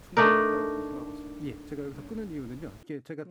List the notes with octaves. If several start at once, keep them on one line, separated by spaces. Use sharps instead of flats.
A3 D4 D#4 A#4